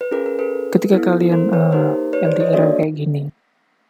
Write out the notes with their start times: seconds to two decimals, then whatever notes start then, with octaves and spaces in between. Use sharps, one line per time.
0.01 B4
0.11 C#4 F4 G#4 A#4
0.26 A#4
0.39 A4 B4
0.93 B3 E4 A4
1.32 A#4 C5
1.53 B4 C#5
1.72 A#3 D#4 G4 A#4 C5
2.13 B4 C#5
2.26 C5 D5
2.40 C#5 D#5
2.53 A#3 D4 F#4 A4 D5 E5